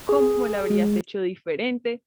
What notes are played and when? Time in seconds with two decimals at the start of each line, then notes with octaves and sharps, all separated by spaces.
0.09 G#4
0.70 G#3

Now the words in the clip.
¿Cómo la habrías hecho diferente?